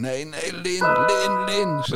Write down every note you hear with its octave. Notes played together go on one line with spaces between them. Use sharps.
B4 D#5 E5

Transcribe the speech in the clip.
Nee, nee, Lin, Lin, Lin.